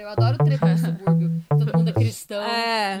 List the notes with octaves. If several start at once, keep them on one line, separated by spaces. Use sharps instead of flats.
A#2
D3
E3
E3
D3
E3
A2